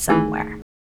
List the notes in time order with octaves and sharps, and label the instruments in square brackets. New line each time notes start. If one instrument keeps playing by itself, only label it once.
[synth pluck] D#3 A3 D#4 G#4 [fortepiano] E3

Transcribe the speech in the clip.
somewhere